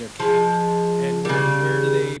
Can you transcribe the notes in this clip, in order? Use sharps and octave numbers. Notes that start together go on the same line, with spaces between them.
F3 G#3
C#3 G3